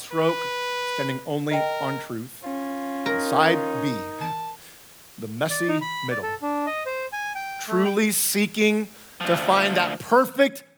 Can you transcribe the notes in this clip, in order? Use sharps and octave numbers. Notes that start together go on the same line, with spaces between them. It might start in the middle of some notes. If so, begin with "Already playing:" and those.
B4
A#4 D#5 G5
C#4 F4
D#4 A#4
A5
D5
D#4
B5
D5
A4
D4
D#5
C5
G#5
G5
A3
G5
D2 F3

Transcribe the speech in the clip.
stroke, standing only on truth. And side B, the messy middle, truly seeking to find that perfect